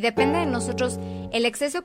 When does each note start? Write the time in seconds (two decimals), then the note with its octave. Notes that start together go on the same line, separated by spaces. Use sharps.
0.17 F#2 G4 A4 G#5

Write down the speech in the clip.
depende de nosotros el exceso